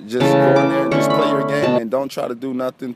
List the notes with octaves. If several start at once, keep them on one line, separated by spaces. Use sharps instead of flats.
C#3 E3 A3 A5
D6
D3 A3 C#4 C#6
B5
B2 A5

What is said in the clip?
Just go in there and just play your game and don't try to do nothing